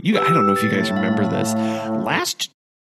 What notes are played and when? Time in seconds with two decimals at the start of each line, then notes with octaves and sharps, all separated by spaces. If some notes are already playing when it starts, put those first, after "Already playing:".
0.13 G4 B4 E6
0.56 A2 A6
0.96 F5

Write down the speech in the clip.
You, I don't know if you guys remember this. Last